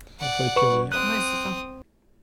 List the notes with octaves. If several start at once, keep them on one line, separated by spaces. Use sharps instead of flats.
D5 F#5
B4 C#6
C4 D#6 F#6